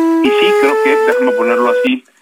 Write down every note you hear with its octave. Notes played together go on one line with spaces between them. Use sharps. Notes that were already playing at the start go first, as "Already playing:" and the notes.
Already playing: E4
G#4
A4
B4